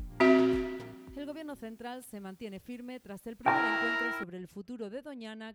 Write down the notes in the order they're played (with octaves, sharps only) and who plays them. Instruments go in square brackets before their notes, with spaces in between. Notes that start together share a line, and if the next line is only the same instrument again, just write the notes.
[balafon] C4 F#4 E5
[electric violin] E4 [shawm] A#4 [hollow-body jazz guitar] G5 A5 A#5